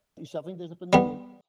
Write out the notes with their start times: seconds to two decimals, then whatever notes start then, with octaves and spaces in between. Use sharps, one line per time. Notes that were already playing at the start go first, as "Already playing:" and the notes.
0.93 G3 B3